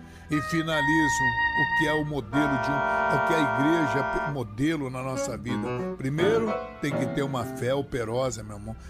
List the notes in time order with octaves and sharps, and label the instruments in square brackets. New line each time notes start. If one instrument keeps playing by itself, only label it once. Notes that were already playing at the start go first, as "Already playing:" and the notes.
[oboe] D#5
A#5
[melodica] G3 A3 A#3 A#4
[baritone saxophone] C#4
C#2
G#2
B2
F#3
[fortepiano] A1 E2 F3 D4 F4 F#6
B4 C5 E5 F#5 C6 C#6
C3 E3 A#3 B3 C#4
C3